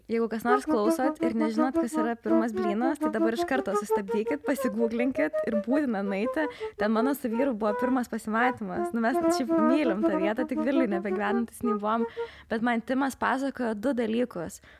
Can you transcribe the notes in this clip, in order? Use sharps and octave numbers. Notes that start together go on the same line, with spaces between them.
G#4
D#4
E4
D#4
E4
D#4
D#4
E4
D#4
E4
F#4
F4
E4
D#4
E4
F4
G4
G#4
A4
A#4
A#4
A#4
C#5
C5
D5
D5
D#5
D#5
D5
D#5
B4
C5
B4
A4
G#4
A4
A#4
B4
B4
F4
F4
E4
F4
E4
D#4
E4
E4
E4
D#4
E4
D#4
D#4
E4
F4
F#4
G4
G#4
A#4
A#4